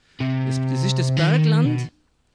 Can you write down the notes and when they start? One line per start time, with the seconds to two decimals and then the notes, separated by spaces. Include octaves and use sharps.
0.20 C3
1.17 D#3
1.65 B2